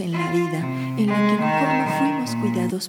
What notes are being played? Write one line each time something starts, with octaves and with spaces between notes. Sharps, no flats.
F4
C3
G#3
D#3
D#3
A#2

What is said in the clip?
en la vida en la que a lo mejor no fuimos cuidados